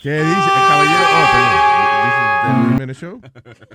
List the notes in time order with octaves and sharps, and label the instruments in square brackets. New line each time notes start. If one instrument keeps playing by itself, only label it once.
[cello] G4
[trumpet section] G#4 C#5 G#5
[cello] C3 A#3